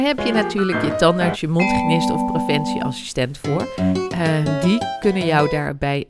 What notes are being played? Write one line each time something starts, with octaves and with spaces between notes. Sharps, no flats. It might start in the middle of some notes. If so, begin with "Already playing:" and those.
G#3 F4 C#5
F3 A#3 G4 G#4
D6 E6 F#6
G1 F#2 A2 D#4 G6 C7
D#4 D#5
G1 G3 G#3 E5 F#5
G3 B3 B4 D5 A5
D3
C5
F#2
F#4
E2
A3
C#4
E4
G5
B3
E3
B4